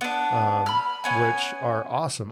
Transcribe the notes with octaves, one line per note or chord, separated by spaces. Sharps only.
B3 D4
B5 F6
B3 C#4 G#5